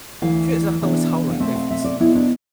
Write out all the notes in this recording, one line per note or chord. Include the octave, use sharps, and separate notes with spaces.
D2 C3 E3 F5
C3 E3 G#3 B3 D4
F5
B2 A3 C4 E5
F5
E5
D5
C3 G#3 B3 E4
D4